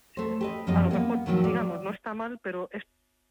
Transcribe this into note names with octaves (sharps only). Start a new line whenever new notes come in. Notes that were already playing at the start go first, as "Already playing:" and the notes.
A3 C5
G4 B4 D#5
F#2 F3 G3 B3 D#5
A#3 B3
A2 D#3 F3 F#3 C4
D5